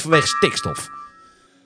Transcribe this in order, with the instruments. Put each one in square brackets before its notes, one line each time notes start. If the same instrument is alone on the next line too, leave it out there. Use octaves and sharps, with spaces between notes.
[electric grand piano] D6 E6 G#6 A#6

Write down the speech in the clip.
vanwege stikstof.